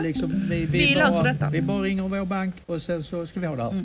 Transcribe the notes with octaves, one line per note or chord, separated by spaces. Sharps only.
C4
G3
D3
D3
C4
G3
D3
D3
C4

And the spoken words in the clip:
liksom, vi, vi, Vi bara, detta. Vi bara ringer vår bank och sen så ska vi ha det här.